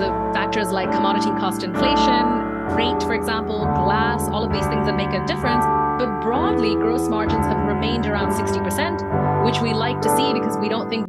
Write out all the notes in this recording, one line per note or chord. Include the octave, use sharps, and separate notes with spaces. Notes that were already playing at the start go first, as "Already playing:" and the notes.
Already playing: B1 A2 A3
A2 G3 D4
B1 A2 A3 D4
E2 B2 G3 D4
E1 D2 D3 A3
D2 D3 G3 D4 G4
D2 D3 A3 D4 G4
E2 E3 B3
E1 D2 D3
G1 G2 G3
G1 G2 D3 G3 B3
A2 G3 B3 D4 A4